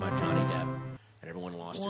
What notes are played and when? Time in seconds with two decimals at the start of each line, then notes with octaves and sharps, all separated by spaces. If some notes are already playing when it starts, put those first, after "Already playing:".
0.01 G2
0.11 C3
0.21 E3
0.31 C3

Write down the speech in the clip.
by Johnny Depp, and everyone lost Whoa.